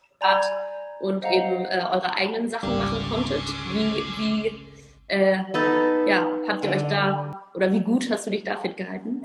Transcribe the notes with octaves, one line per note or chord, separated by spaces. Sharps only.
D5 G#5 A#5 B5 G6 G#6
C5 D#5 F5 F#5 A#5
G#1 C#2 D3 G3 C#4
B3 D#4 A4
D3